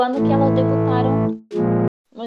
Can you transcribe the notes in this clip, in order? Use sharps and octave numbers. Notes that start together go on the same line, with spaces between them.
A2 E3 A3
A#2 F3 G#3